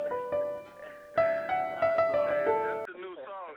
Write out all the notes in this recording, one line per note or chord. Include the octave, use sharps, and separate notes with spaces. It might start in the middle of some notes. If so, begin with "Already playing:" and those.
Already playing: D5
B4
D5
E5
F#5
E5
E5
D5
D5
A4